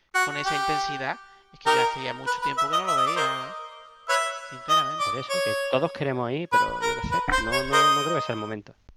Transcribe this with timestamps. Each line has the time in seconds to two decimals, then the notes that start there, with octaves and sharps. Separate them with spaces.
0.15 F#4
0.45 G4
1.66 D#4 G4 A#4
2.27 B4
2.42 B4
2.58 E5
2.73 D#5
2.88 E5
2.97 D#5
3.07 D5
3.16 A#4 C5 D#5
4.09 B4 C#5 E5
4.70 D#5
5.00 D5
5.30 C#5
6.52 B4
6.82 A#4
7.12 B4
7.32 C5
7.52 C#5
7.73 A#4 C5 D#5